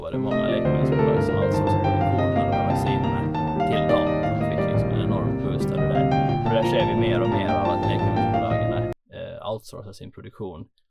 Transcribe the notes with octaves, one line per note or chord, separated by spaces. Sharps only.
C3
A3 D#5
F3 D5
D2 C5
C3
A#4
A3 A4
G2 A#4
A#4
G1
C5
D#3 A5
G1 A5
G2 G5
G1 F5
C3 D#5
A#3 F5
G3 G5
C2 A5
C3 A5
A#3 A#5
D#3
A5
D#2
A5
G3 F5
D#2 D#5
D#3 D5
D#2 D#5
A2 F5
A#3 D#5
G3 D5
A#1
A2
A#3
C3
D2
G3
D2 D#5
C3 F5
D2 G5
A#2 G5
A#3 A5
F3 A#5
A#1 A5
A#2
A#3
A#5
G2 A5
A#3 G5
F3 A5
A1 A5
G2 A5
A#3 G5
A2 F5
A#1 D#5
F3